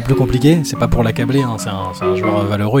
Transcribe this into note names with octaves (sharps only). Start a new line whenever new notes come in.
C#4 F#4
A#3
C#4
E3
E3
C#4
D3
F#3
D3
F#3 F#4
F#3 E4